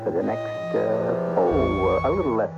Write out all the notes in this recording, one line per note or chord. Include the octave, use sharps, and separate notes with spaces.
D#5
E2 C3
A#1 F2 B4 C#6